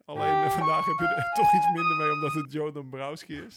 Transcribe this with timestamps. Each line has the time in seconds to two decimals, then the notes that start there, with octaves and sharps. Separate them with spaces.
0.19 G4
0.63 C#6
1.00 F5
1.34 G#5
1.79 D#6